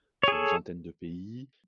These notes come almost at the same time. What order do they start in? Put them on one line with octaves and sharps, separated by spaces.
C#5 G#4 A4